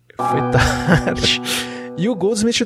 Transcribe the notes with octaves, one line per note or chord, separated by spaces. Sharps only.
B2 G5 G#5 D6